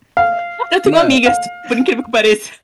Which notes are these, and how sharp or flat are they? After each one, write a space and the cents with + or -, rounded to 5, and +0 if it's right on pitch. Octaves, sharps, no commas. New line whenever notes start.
F5 -10
F5 +25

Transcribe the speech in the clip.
Eu tenho Mano. amigas, por incrível que pareça.